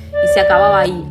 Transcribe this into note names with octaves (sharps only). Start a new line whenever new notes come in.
D5